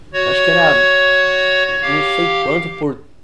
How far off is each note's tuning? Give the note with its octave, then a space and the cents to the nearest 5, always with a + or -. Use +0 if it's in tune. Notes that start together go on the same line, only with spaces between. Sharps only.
F#4 +0 C#5 +10
G4 +0 F5 +10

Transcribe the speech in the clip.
eu acho que era. Não sei quanto por